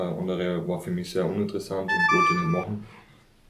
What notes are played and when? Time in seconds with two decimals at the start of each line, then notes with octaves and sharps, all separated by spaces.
1.89 A5
1.99 A5
2.09 D6